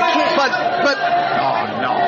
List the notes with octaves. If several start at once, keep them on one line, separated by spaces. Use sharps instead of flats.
F#5 B5 C6 D#7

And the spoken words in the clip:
Kent. But, but, oh no.